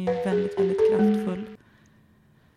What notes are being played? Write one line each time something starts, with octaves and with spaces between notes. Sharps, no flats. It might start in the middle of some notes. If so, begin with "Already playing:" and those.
B4
G#4
G4
A4
G#3